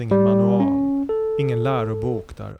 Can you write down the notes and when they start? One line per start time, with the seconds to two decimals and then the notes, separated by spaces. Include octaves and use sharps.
0.11 G3
0.60 C#4
1.09 A4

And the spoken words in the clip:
ingen manual, ingen lärobok där